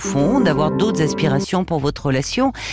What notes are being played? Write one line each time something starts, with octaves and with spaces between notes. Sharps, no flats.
G3
C4
G3
C4
A4
G3
G3
G3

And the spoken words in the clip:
fond, d'avoir d'autres aspirations pour votre relation.